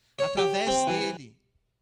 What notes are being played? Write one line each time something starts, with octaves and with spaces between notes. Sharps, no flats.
C#5
G4
C4
E3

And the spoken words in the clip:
através dele.